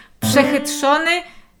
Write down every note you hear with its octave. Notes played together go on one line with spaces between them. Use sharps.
A2
C4
D4